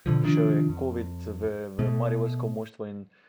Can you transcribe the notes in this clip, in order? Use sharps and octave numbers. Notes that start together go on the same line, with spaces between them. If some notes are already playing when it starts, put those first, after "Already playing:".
B2 D3 F3
C3 D#3 F3 D4
F2
B2 A3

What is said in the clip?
prišel je COVID v, v Mariborsko moštvo in